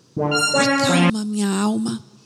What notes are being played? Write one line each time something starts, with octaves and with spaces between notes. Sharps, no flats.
D3
F6
C#4
F3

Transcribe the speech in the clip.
acalma minha alma,